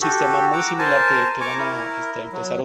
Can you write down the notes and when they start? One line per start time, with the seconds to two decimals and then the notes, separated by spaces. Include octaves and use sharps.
0.01 F#4 G4 A4
0.53 F#5 A#5 D6 E6
0.78 A#4 C5 G#5 A5
1.41 G#5 A#5 C#6 D6
1.58 E4 A#4
2.32 F#3